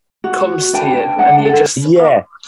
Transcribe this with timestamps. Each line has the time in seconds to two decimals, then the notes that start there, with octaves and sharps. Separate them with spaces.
0.24 F#4
0.73 D4 B4 G5 A5
1.18 D4 B4 F#5 A5
1.45 A4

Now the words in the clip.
comes to you and you just yeah